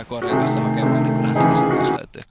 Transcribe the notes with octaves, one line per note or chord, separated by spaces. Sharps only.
F#4
C3 D#3 A3 C4 G#4
C3 D#3 A3 C4
C#3 E3 C4 D#4 G#4
G#4
F#4